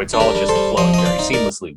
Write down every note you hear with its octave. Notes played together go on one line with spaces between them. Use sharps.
D4
G4 A#4
G3
A4 C5
G3
F3 C5 D#5
C4 D#5
D5 F5
D#4
A#4 D5